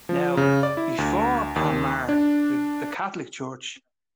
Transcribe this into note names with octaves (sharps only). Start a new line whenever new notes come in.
F3
C#3
D5
E4
D2
D#2
D4